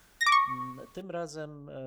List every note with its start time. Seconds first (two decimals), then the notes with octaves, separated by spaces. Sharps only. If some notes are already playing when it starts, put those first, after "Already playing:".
0.21 A#6
0.26 D6
0.32 C#6